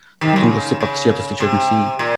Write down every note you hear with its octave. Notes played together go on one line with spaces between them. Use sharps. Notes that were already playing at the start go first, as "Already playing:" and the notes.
C3 D#3
C#3
C#3
C3
A#2